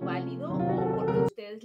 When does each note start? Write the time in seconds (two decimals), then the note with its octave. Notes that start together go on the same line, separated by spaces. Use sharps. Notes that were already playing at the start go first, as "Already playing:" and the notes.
Already playing: C3 F3 A3 C#4
0.50 C3 D#3 F#3
0.59 F4
0.69 F#4
0.78 A4
0.93 A4
1.07 C3 F#3 A3 A#4